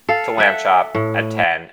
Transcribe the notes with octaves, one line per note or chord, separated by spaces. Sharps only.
A4 F5
E5 F#5
A2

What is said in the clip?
to Lamb Chop at 10,